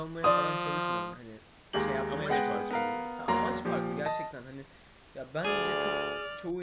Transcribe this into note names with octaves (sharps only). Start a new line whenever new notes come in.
F3 D5 D#6
D#2 G#3 A#3 G4 F#7
G#3 B3 F#5 G5 A#6
B3 A#4 F5
E1 F#3 A#3 A#5 C6
A#2 F3 G4
D#5 A5
D2 G#4 D5 F6